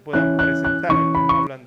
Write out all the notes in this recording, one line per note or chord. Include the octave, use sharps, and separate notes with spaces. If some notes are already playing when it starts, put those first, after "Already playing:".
E3 C#4 E4 F#6
F#6
F#6
E3 C#4 E4 C#6
B5
C#6